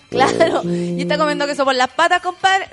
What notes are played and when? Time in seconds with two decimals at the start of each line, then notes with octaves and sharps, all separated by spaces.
0.12 A#1
0.64 F3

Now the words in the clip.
Claro, y está comiendo queso por las patas, compadre.